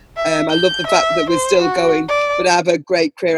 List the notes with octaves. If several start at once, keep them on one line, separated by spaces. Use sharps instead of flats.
E5
G6
E5
C5
F#4
D5